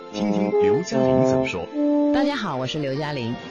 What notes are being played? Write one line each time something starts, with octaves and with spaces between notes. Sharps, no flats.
G#2
G#4
C3
D4